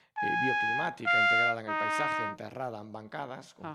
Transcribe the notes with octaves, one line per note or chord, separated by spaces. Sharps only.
G#5
F5
D#4